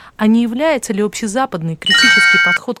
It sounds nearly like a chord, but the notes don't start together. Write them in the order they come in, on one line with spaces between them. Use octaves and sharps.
F#7 A#6 F6 G6 C#7